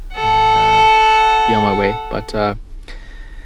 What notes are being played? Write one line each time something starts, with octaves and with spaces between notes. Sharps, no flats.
A4 F#5